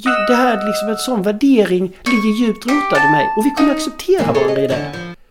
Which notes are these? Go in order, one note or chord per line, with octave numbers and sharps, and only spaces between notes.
D#5 F#5 E6
C#6
G4
A5
D#4
A#2 E3 A#3
G#4 A4 C#5
D#5
E2 D3 C#4
F3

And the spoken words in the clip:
det här liksom en sån värdering ligger djupt rotad i mig. Och vi kunde acceptera varandra i det.